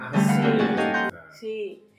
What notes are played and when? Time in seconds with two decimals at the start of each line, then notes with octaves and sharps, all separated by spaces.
0.13 D2 D3 E3 G3 A3
0.28 F5 F#5 B5
0.42 A3 A#3 C4 F4 F#4
0.59 F2 G#2 C#4 C#5 D5 F#5
0.77 D#4 G4 A4 C#5 D#5 F5
0.94 F#5 A#5 C6 G6